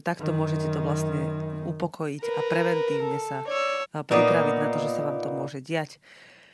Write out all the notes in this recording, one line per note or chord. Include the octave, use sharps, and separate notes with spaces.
F#2 D#3
A#4 B4 A#5
A4
C#5 D5 E6
A#2 A#3 B3 D#4